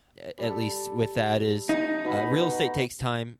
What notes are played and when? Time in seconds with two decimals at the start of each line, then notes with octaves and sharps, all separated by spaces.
0.38 G3 A4
1.69 D#4
2.05 B2 B3 B5